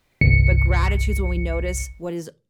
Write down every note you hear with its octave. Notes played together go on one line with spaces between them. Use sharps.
G1 C2 C#7